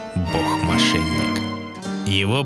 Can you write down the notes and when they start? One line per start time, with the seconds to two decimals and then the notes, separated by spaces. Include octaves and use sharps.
0.25 G2 D#3 G3 A#5
0.67 C3 D#3 A#3 C6
1.09 G2 D#3 A#3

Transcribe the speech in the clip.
бог-мошенник. Его